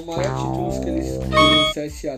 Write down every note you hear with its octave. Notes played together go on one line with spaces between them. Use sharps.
C2
D#5 C#6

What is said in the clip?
o maior títulos que, eles, que o CSA